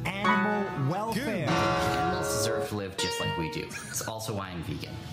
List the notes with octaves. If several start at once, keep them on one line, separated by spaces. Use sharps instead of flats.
F#3 A5 B5 C#6 D#6 A#6 C#7
G#2 C#3 E3
A#4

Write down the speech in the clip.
animal welfare. Animals deserve to live just like we do. It's also why I'm vegan.